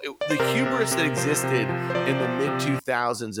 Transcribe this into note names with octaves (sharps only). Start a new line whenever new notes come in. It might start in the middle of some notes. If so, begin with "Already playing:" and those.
D5
C5
C3 A#4
C3
C3
F3 C5
C3
F3
C5
F3 D5
F3
C3